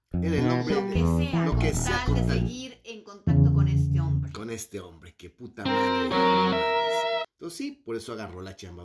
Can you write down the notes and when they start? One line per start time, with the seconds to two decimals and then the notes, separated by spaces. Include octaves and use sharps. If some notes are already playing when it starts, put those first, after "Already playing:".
0.14 F2
0.38 B2
0.70 G3
0.95 E2
1.33 E3
1.52 A#1
1.73 D#1
2.07 A#1
3.27 E2 C#3
5.66 C4 A#4
6.12 F#3 C4 A#4 C#5
6.53 A#4 E5